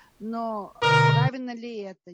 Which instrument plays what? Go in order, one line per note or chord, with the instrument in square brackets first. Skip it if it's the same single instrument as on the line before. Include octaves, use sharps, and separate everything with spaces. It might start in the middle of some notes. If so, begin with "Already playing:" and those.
[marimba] B2 D3 [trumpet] A#4